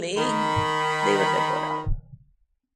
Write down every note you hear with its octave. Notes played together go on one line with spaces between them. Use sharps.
D#3 B5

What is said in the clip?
നീ ദൈവത്തെ പോലാകും